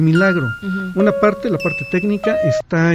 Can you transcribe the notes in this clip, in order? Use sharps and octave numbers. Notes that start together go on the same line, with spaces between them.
F6
C#5
E7
D#5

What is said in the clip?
milagro. Una parte, la parte técnica, está